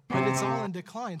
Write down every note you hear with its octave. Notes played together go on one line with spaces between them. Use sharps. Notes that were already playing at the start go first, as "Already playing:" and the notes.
C3